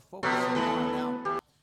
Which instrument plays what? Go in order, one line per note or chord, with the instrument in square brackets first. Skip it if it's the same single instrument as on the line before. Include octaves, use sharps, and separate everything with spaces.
[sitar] B2 F3 [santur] F#3 A4 [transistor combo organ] B3 [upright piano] C#6 F#6 B6
[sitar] D#2 A4 [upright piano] A3 E4 F#7 [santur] B4
[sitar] E2 [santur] G4